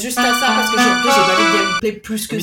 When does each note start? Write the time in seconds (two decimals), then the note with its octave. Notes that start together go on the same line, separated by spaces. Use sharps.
0.17 B3 D6 F#6
0.47 A3
0.77 B3 D6 F#6
1.06 C#4 C#6 E6
1.37 E4 D6 F#6